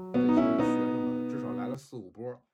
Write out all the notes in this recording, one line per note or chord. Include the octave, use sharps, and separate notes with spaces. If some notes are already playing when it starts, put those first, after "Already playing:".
Already playing: F#3
B2 B3
D#4
C#4 E4
B2 B3 D#4
B2
B2